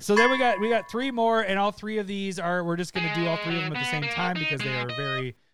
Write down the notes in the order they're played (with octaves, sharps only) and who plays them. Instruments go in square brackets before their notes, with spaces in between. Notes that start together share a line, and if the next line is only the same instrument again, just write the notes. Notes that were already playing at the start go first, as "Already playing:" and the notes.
[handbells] B5 C#6 G#6 A6 C7
[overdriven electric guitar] G#3
F#3
B3
A#3
D#4
G#3
D#5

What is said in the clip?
So then we got we got three more, and all three of these are we're just going to do all three of them at the same time because they are very